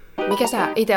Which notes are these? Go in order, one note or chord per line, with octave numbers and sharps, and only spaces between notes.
D#4 G4 B4 A#5
B5
A#5
D#4 G4 B4 A#5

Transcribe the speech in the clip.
Mikä sä itse